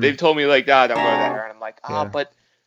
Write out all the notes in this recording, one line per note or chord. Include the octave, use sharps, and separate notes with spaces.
C3 A3 D4 F#4 E5 G#5 A#5